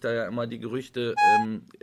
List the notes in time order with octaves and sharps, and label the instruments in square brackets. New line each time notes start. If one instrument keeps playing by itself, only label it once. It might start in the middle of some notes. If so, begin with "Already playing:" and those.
[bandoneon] G#5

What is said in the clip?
da ja immer die Gerüchte, ähm,